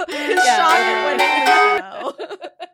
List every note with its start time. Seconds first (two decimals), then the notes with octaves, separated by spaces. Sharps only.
0.12 D4
0.37 F#5
0.69 F#4 A4 F5 G5
1.19 G5 A5 A#5 C6
1.46 G#4 F#5 B5 G6